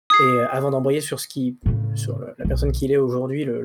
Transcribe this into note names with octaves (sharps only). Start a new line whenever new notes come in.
D#6 G#6 C7
A2 C#3
B1 D3